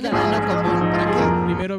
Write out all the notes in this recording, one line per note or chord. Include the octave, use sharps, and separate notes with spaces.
A#1 G#2 F3 G#4
A#1 G#2 F3
D#4
F4
G#4
F1 F2 F3 A#3 A#4
A#4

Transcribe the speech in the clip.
ciudadano común. ¿Para qué? Primero